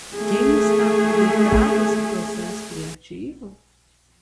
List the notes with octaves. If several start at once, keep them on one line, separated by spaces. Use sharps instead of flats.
A3 G#4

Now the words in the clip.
quem está por detrás desse processo criativo